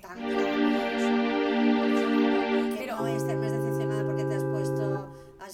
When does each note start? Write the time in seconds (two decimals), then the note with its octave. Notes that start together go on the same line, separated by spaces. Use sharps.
0.13 A#3 D4 G4
2.98 C#3 C#4 E4 G4 C5